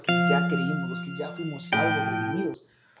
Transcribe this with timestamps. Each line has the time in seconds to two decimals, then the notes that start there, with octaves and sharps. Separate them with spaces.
0.09 F3 F5
1.73 A2 G5